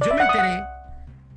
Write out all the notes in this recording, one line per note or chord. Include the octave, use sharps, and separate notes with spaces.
D5
E5
F#5
D#6
F#5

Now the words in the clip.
Yo me enteré.